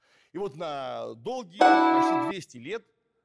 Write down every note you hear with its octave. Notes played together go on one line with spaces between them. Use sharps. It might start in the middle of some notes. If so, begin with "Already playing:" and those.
D4 E4 F#4 F#5